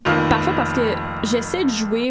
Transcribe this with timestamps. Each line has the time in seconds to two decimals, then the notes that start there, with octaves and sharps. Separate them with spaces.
0.05 F1 F2 D#3 A#3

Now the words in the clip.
parfois parce que j'essaie de jouer